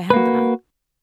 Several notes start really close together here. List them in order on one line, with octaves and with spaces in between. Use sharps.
B4 A#3 F#4